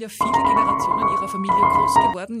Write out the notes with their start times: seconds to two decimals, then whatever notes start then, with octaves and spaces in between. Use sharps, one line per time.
0.21 C6
0.33 A#5
0.45 B5
0.56 C#6
0.68 C6
0.80 B5
0.91 C6
1.02 C#6
1.49 B5
1.63 C6
1.75 B5
1.96 A#5